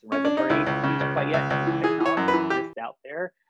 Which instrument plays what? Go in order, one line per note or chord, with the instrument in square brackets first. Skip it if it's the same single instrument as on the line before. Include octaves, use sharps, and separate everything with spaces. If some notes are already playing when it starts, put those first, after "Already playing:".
[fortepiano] C#4
D4
D#4
C#2 E4
C#2
C#3
C#2
C#2
C#2
C#2
E3
E3 G#4
E3
C#5
F#2
B4
E3
G4